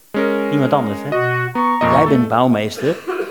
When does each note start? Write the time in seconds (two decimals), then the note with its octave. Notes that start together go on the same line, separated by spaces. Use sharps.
0.14 G#3 C#4 A#4
1.12 B2 F#4 D#5
1.55 B3 A#5 C#6
1.81 F2 A#2 D#5
2.06 A3 A4